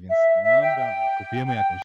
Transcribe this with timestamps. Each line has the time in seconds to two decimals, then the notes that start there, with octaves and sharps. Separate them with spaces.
0.09 E5
0.43 E5
0.60 G5
0.77 G5
1.45 G5